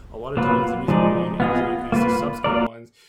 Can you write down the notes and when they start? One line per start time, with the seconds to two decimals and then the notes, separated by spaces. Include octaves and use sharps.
0.37 F#3 A#3 F4 B4
0.88 F3 G#3 D#4 G#4 D5
1.40 B3 F4 G#4 D#5
1.92 A#3 F4 B4
2.44 F#3 A#3 F4 A#4 D5